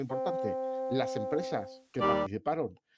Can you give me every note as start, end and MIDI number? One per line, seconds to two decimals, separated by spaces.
0.10 1.82 60
2.01 2.23 39
2.01 2.23 55
2.01 2.23 74